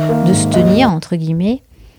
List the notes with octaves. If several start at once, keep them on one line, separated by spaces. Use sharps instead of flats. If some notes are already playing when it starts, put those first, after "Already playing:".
Already playing: D#3 E5
A#3
G#2
D#2 D#5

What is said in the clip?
se tenir, entre guillemets,